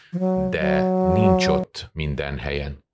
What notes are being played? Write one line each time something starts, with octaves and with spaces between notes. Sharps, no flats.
F3
F#3
F#3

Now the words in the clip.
de nincs ott minden helyen.